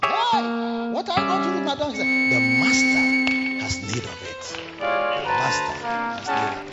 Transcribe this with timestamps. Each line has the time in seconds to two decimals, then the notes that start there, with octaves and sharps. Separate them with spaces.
0.03 G4 G#4 C#5 E5
0.33 A#3
1.17 G3 C#4 D5 E5
1.95 C4 C#7
4.81 G#3 F4 C#5 D5 F5
5.26 B4 C5 A5 A#5
5.83 A#3
6.25 G3 C#4 G#4 F#5 A5